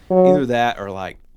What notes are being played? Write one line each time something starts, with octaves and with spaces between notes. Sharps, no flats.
F#3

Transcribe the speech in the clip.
Either that or like